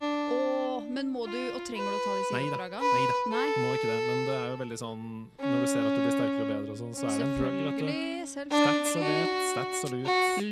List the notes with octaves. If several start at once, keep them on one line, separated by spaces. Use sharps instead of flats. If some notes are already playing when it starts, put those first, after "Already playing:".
Already playing: D4
F4
B4
B4
A4
C#4
C#4
D4
F#4
F#4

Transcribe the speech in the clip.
Åh, men må du, og trenger du å ta de sideoppdraga? Nei da. Nei. Du må ikke det, men det er jo veldig sånn Når du ser at du blir sterkere og bedre, og sånn, så er det en drug. vet du Selvfølgelig, Stats og loot, stats og.